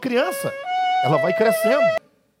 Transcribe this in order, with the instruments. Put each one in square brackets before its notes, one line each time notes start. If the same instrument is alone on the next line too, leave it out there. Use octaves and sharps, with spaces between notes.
[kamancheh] C#5
F#5
E5